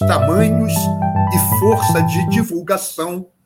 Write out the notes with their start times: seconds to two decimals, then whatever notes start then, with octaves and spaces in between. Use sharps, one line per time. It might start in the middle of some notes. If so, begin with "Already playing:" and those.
0.01 G2 E5
0.12 D5
0.22 E5
0.39 E3
0.76 G3 A5
1.02 G5
1.14 G2 A5
1.27 B5
1.52 A2 B5
1.62 A5
1.72 G5
1.82 A5
1.89 E3
2.28 G3